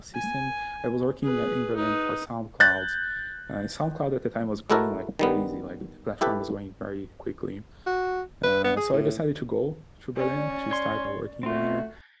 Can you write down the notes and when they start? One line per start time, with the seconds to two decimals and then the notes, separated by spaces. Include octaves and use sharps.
0.15 G#5
1.23 G#4 B4
1.76 D#4 B4
2.60 F#6 G6 A6
4.70 G#3 A3 E4 F#4 A4 A#4
5.19 D#3 G3 B3
6.21 E4 G4 A4 B4
7.86 F#4
8.43 B4
8.64 B3
8.77 G#4
8.93 A2
10.16 C#4 D5
10.71 C#5 C6
11.43 A3 C4 F4 F#4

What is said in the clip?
system. Mm-hmm. I was working at, in Berlin for SoundCloud. Uh, SoundCloud at the time was growing like crazy, like the platform was growing very quickly. Uh, so I decided to go to Berlin to start working there.